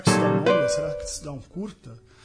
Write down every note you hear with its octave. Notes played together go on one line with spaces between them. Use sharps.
A#2 D#3 F#3 G3 A4
B4 C5 D5